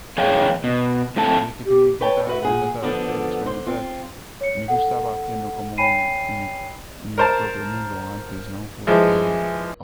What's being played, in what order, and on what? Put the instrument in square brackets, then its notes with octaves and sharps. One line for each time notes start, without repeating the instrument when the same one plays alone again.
[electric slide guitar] E2 G#4 C#5 F5 G5
B2
A2 A3 C4 A4 A5
[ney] G4
[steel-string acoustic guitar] B4 C#5 G5 A5
F#4 B4 E5
A#2 G#4 F#5
D3 F3 B3 D4 A4
D3 C5
C4 F4
[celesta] C#5 C#7
A4 F#5
C#5 G5 G#5 B5 C7 D#7
[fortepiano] A#4 C5 A5
E3 F3 G#3